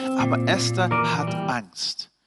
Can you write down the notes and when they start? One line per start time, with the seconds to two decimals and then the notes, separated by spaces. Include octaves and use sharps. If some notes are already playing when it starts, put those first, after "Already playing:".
Already playing: C4
0.20 A#2
0.56 A#2
0.91 E3 A#4 D5
1.27 G3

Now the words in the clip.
Aber Esther hat Angst.